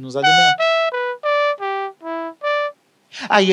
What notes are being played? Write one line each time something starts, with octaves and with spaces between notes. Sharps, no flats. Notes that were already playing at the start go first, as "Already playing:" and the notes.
F#5
E5
B4
D5
G4
E4
D5